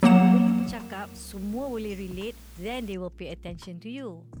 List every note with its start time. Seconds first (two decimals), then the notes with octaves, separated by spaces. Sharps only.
0.03 F#3 A#3 F#5 E7